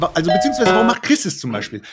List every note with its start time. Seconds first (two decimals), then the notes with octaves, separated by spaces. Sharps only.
0.28 D#5 F#5
0.66 F#3 F#4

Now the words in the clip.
Also, beziehungsweise, warum macht Chris es zum Beispiel?